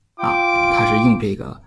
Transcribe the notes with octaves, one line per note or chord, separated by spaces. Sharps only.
F4 G5 D6